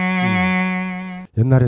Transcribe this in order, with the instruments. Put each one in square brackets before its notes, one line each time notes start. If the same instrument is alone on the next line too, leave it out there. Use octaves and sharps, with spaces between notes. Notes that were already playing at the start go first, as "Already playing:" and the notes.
Already playing: [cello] F#3